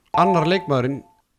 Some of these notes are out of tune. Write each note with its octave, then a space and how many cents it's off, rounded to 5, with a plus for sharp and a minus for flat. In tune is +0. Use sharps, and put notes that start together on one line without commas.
F5 +0 A5 +0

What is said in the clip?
annar leikmaðurinn